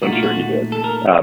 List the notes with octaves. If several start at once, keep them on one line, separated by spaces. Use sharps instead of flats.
A#2 A3 D#4 F#4
F4
F#4
A4
A#4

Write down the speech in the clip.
I'm sure he did uh,